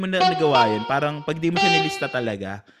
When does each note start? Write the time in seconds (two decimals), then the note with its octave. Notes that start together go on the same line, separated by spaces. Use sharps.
0.21 F#4
0.55 A#4
1.57 G4